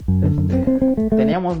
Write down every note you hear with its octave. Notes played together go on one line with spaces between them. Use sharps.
F#2
D3
F#2
C4
C4
C4
A3
A3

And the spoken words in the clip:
Este, teníamos